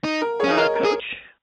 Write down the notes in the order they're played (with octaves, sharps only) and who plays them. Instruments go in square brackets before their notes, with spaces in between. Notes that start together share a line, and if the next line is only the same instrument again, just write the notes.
[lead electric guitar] D#4
[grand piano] A#4
G#4 C#5
[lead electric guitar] C#4
D#4
[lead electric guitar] F4 [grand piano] A#4 D#5
[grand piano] A#4
[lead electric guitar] G#4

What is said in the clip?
uh, coach,